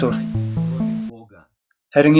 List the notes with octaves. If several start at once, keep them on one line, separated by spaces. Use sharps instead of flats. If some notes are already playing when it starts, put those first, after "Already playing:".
Already playing: E3
A3
A2
E3
A3